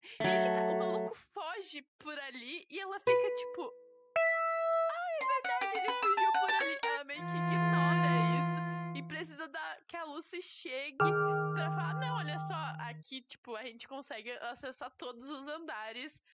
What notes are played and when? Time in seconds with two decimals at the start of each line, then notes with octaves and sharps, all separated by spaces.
0.20 F#3 A3
3.07 B4
4.16 E5
5.21 C6
5.45 F#5
5.61 G4
5.75 F#5
5.88 B4
6.03 E6
6.17 A5
6.34 F#5
6.48 A5
6.60 C#5
6.83 A#4
7.17 E3 F4
11.00 D#3 G#4 G5 D6 F6